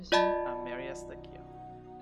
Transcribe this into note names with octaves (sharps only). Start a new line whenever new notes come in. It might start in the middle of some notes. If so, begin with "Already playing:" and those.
F4 D5 D#5 A5 B5 A6